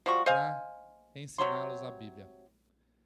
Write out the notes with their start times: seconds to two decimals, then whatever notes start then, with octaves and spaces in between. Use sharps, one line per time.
0.06 F3 G3 F#4 C#6
0.26 C5 D#5 F5 G#5
1.38 C3 F#3 C#5 C6